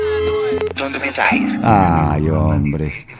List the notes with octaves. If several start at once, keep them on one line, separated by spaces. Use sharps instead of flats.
G#3 A#3 C4 D4
G1 E2 A2 D#3
F2 C3 F3
F#2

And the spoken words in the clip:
Son de mensajes. Ay, hombre.